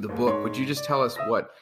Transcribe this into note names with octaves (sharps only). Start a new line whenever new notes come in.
D#2 G#2
G#2 C#5 C6
D5
E5 D#6 E6 A#6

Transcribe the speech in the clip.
the book would you just tell us what